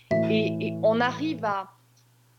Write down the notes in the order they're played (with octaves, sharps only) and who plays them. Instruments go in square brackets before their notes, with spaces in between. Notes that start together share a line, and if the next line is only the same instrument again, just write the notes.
[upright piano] A2 E3 A3 F#4 [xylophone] E5